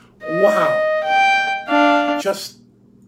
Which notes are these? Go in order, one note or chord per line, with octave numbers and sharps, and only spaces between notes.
D#5
G5
D4 F5